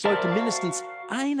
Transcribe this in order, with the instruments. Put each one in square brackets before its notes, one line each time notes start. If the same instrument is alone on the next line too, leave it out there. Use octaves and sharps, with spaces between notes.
[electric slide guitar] A#4 C5 D5 E5 A5 A#5
F#4 F5